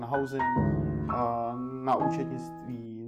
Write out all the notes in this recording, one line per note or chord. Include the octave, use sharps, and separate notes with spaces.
F#6
A#5 A#6
A1 D2 G#2
C#6 E6
E3 D#5 G#5